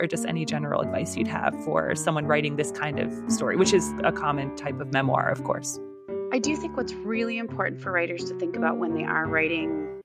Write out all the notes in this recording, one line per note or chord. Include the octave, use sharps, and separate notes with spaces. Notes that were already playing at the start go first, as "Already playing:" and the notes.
Already playing: G3
A#3
A2
F#2
A3
D4
D#3
A#1
G3
A#1
A2
D2
G3
D4
C3
C3
D4
G4
G3
D2
F#3
C4
C3
C3
F#3
A#3
D#3
C2
G3